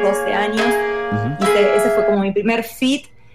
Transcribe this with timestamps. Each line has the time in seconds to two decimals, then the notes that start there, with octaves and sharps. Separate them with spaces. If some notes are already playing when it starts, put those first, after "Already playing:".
Already playing: A#3 G#4 C#5
0.57 D#4 G#4
0.61 A#3
1.41 A#3 D#4 G#4 E5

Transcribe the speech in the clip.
12 años. hice, ese fue como mi primer fit